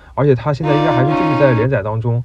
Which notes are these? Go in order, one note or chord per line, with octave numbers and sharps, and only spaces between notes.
D#4 F4 D5
C#4 D#4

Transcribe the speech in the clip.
而且它现在应该还是继续在连载当中。